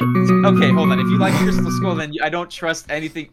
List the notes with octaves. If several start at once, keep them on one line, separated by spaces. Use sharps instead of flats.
B2 C#6
F#3 D6
F#3 D#6
B2
A#2 D#6
F#3 C6
F#3 C#6
A#2 D6
B2
F#3
F#3
B2
B2 D6
F#3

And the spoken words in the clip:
Okay, hold on. If you like Crystal Skull, then I don't trust anything.